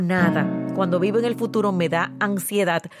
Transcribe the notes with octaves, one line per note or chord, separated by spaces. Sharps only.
C3 F#3 A3 C4 D#4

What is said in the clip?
nada. Cuando vivo en el futuro me da ansiedad